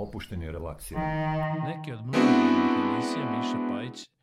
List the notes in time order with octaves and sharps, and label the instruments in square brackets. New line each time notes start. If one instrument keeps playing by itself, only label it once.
[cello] D#3
[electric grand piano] G#3 B3 C4 D4 E4 F#4